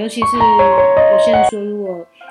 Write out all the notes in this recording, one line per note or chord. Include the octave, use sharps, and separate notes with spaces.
C#6
A#5
C#5
C#5
D#5
F#5